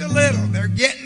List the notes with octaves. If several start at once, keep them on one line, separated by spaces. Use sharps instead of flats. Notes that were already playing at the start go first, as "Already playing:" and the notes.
Already playing: F3
G#2 B2 B3
G#2 G#3
F3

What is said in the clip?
a little, they're getting